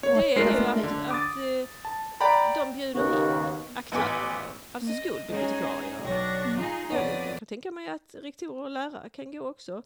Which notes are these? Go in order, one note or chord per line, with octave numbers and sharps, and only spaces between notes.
C#5
G#3 A3 D4 F4 A#4 C7
D3
D6 D#6 A6
A5
D5 F#5 G5 A#5 B5
D#2 C#3 B3 F#4
A1 B3 G#5 D6
D#5
G#3 C#4 D#4 F#4 G#4
B1 F#3 D4 G5 C#6 A#6
D#4 F4 G#4
F2 B3 C#5 D5 D#6